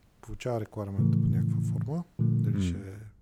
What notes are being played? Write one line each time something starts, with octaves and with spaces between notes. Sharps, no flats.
A2 C#3 E3 F3 A3
A#2 D3 F3 A3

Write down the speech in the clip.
получава рекламента по някаква форма, дали mm. ще е